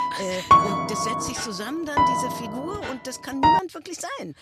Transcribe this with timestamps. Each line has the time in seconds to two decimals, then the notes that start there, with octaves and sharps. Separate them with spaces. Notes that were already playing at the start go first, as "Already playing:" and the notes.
Already playing: B5
0.51 C#6
1.97 B5
3.43 A#5